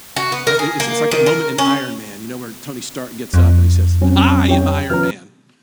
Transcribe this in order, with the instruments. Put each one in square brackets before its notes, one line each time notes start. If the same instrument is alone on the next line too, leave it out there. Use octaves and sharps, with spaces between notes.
[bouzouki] F#4
B3
A#4
G#4
A#3
D#3
A#4
C#4
[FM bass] F2
[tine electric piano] F#3 C4 C#4
[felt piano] G4 C#5 G5
[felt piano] F3 C#4 B4 [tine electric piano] A#5 F6